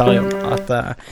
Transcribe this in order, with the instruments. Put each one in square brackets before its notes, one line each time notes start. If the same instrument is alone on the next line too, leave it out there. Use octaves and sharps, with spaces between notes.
[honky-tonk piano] G3